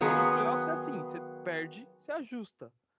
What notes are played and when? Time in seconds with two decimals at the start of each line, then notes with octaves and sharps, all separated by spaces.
0.01 D#3 F#3 B3 F4 G#4 B4